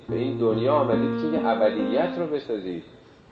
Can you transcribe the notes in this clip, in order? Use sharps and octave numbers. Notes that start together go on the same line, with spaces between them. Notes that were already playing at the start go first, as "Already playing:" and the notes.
A#2
A#2
A#3
A#3
C4